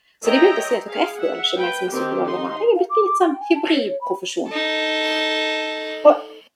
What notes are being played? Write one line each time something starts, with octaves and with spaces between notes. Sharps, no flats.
C#5 D#5 E5 G5 A#5
G#4 F5
E5 F#5
B4 G5
D#3 C4 G4
D#4 C6
F5
D6
D6
G5
G#5
A5
C#5
C#5
B5
D#4 A4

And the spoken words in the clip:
Så de begynte å si at jeg føler ikke meg som en psykolog lenger. Jeg er blitt litt sånn hybridprofesjon. Og